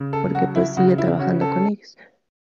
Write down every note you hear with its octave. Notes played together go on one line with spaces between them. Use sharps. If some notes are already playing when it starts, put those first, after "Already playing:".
Already playing: C#3
A4
F#3 F#4
E4
C#3 F#4
E4
C#4 F#4
A4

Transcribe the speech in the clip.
porque pues sigue trabajando con ellos.